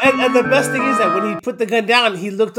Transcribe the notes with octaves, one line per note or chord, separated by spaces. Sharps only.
C4 C#6
A4 C#5
D3 B3 G5
E3 A3 E4 D#5
C#6 E6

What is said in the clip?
And, and the best thing is that when he put the gun down, he looked